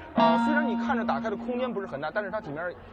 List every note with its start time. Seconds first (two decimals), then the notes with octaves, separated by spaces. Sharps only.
0.17 A#3 A#5